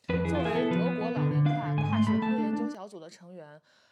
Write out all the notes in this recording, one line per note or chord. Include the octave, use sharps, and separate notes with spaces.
F2 B4
E3 G#4
F4
E4
G#4
B3 A4
F3 B4
B3
B3
D3
D3
D4 F5
D3
G#2 G#5
A3 C6
A3 B5
A3 A5
D4
D4